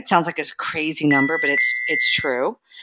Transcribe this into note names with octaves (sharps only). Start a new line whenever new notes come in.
B6
C7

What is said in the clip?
It sounds like a crazy number, but it's it's true.